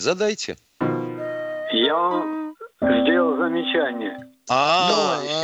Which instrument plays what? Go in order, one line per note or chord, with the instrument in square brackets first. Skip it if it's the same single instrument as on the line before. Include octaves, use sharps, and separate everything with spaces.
[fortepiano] B2 D#3 F3
[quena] D#5
[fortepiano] A#4
[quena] D#4 [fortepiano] B5
[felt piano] C4 D5